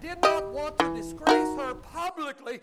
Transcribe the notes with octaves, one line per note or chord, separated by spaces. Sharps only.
G4 D#5
E3
D#4 F#4 A#4